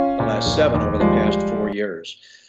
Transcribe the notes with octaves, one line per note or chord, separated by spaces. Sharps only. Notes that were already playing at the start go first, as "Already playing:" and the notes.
Already playing: C#4 F4
A#2
F1
D#2
F3 G3 G#3
G3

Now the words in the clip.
the last seven over the past four years.